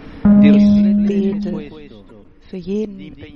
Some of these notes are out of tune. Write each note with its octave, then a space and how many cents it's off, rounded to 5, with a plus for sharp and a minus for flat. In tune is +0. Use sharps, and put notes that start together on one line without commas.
G#3 -20